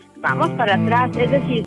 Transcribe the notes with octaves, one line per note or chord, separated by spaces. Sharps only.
D2 C3 F3
A2 E3 A3
E2 D3 F3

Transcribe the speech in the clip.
vamos para atrás, es decir,